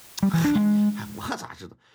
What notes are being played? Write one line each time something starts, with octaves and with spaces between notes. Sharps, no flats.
G3
E3
D4
G#3